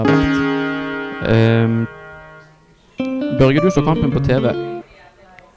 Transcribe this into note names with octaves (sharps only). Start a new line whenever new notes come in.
D#3 C#4 G#4
C4
D4
C3
D5
D3
A#3
C#3
A3
F4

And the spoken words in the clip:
det har vært. Um, Børge, du så kampen på TV.